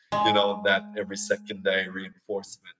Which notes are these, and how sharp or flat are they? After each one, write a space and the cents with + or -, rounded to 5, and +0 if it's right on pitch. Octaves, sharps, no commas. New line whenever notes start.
G#3 +5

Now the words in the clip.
you know that every second day reinforcement.